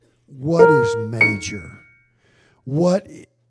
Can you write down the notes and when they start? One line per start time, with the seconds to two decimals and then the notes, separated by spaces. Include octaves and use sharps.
0.59 A#4
1.21 C#7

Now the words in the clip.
What is major? What